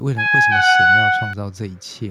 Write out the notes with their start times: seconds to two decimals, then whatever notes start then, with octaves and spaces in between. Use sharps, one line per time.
0.18 G#5
0.52 F#5